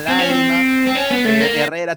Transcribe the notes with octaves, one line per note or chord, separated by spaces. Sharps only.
C4
C#4
C4
C4
C#4
B3
A3
A#3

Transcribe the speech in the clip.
lágrima, eh, Herrera